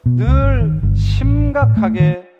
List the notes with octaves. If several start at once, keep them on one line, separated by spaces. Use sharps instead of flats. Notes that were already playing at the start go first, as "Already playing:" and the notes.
B2
C#2
G1
D#3
G1
A1
A2
A3
D#3